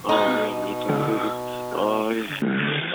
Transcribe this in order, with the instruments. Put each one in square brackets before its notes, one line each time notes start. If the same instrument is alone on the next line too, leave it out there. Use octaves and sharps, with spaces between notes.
[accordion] B2 [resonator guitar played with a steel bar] D#4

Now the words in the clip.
Oh yeah, me too, baby. Oh yeah.